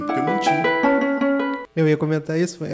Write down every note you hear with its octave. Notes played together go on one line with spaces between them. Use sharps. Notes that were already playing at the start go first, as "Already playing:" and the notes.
Already playing: D4
E4 F#5
B4
E4 G5
B4
C#4 A5
C#4
C#4
B4